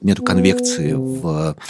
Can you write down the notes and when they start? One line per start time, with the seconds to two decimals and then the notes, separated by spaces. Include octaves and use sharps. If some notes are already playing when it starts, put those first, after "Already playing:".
0.19 B3
0.86 C3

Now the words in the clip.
нету конвекции в